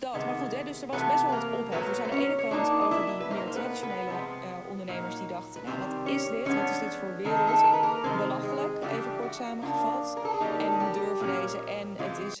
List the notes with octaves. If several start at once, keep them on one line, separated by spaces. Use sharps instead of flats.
C3 D#3 G#3 B3
C3 E3 A3 B3 B4
B4
A#3 A#4
A#2 F#3 A3 B3 B4
C5
C#4 C#5
C#5
F#3 A#3 D4 D#4 D5
D#5
E4 E5
B4
A2 F3 A#3 D#4 C5
C5
B3 B4
B3 B4
C3 F3 G#3 B3
A#2 F#3 A#3 D#4
B4
C3 D#3 G3 A#3 C4 C5
C#4 C#5
E3 G#3 B3 C#4 D4 C#5
D#3 G#3 C4 D#4 A4
G#4
A3 A4
A#4
B4
A#3 A#4
C3 D#3 G#3 C4 C5
G#3 G#4
C#3 E3 G3 A3 D4 F4 G4
F#4
C#3 F3 A#3 D4 F4
A#4
A4
G#4
D3 F#3 G3 A#3 D#4 G4
A4
G#4
G3 G4
A#2 F3 A#3 C#4
E3 G#3 C4 F4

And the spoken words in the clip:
dat. Maar goed, hè, dus er was best wel wat ophef. Dus aan de ene kant over die meer traditionele uh, ondernemers die dachten: Nou, wat is dit? Wat is dit voor wereld? Belachelijk, even kort samengevat. En hoe durven deze? En het is